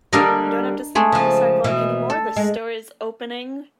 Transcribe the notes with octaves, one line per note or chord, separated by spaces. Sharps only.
D3 G3 A#3 D4 A#4 D#5
G#3 A3 G#4
C#3 F3
B2 E3
A4
G#3